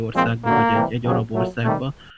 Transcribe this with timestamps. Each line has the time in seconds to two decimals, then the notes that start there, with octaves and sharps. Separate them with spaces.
0.14 A#2 F3 G#3 C4
0.44 F#2 D3 F#3 A#3
0.74 C3 E3 G3
1.03 F2 C#3 F#3
1.34 A#2 F#3 A3
1.63 C3 D#3 G3 A3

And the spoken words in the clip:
országba, vagy egy, egy arab országba,